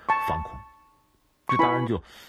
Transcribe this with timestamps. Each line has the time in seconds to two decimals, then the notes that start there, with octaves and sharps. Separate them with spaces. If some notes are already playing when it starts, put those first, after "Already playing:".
0.09 A5 C#6
1.49 C#6
1.59 E4 B4 G#5 B5